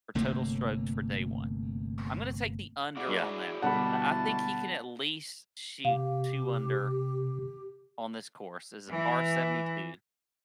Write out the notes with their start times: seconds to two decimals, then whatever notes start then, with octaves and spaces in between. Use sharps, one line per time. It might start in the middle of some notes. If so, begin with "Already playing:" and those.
0.15 G1 C3 A3 A#3
2.97 E4 F#4 G#4 D5
3.62 B2 D3 G3 F#5 A5 B5
5.85 C3 G4 F5
8.89 E3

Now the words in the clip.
for total strokes for day one. I'm going to take the under Yeah. on that. I I think he can at least shoot two under on this course is a par 72.